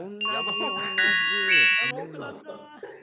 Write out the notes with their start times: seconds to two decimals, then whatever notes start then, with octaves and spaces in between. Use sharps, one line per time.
0.21 C#6 F7
0.98 F#6 G#6 A#6 B6 F7
1.48 G#6 C#7 D7 E7 F#7